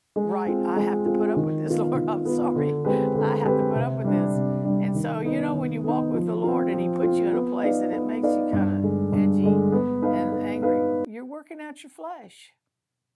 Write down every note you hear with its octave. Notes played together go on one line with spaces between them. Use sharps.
G#3
C4 F4
G#3
C4 F4
D#3
B3 F4
D#3
B3 F4
D3
G#3 C4 G4 B4
D3
G#3 C4 G4 B4
C3
G3 D4
C3
G3 D4
D#3
B3 D#4
D#3
B3 D#4
F3
C4 F4
F3
C4 F4
B3
D#4 B4 D5 F5
B3
D#4 B4 D5 F5
G2
D3 G#3
G2
D3 G#3
B3
D#4 B4 F5
B3
D#4 B4 F5